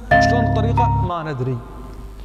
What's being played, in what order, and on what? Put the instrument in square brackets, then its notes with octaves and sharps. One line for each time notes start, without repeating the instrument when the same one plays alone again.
[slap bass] C#2 G#2 C4 [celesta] D#5 F5 A6
[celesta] A#5